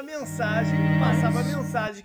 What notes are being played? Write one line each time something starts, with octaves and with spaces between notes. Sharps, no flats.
G2 D#3